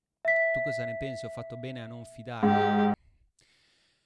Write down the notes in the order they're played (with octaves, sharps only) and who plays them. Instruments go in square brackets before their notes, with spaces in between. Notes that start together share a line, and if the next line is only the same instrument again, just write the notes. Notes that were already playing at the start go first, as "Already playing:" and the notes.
[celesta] E5 B6
[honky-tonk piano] G#2 [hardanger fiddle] G4